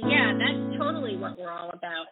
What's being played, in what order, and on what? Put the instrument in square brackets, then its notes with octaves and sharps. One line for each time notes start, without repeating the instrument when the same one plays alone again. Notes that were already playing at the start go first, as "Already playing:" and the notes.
[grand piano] A2 B3 C#4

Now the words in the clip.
Yeah that's totally what we're all about.